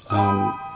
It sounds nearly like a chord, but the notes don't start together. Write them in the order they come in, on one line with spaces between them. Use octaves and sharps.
D#6 G5 B5